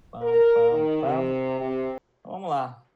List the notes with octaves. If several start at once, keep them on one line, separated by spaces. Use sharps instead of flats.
A#4
D#3
C3
C3